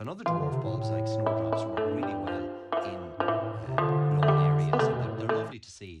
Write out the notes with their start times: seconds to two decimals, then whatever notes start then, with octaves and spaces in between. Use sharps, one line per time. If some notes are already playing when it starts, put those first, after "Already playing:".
0.26 E3 F4
0.39 D3
0.51 C3
0.64 A2
0.77 A2
1.26 E4
1.52 E4
1.77 G2 A3
2.03 G3
2.27 F3
2.72 E3
2.77 F3
3.18 G2 F3
3.28 A2 E3
3.40 A2
3.53 A2
3.66 C3
3.78 D3 F3
4.23 A3
4.28 G3
4.73 B3
4.78 C3 A3
4.92 B2
5.04 A2
5.17 A2
5.28 A2 A3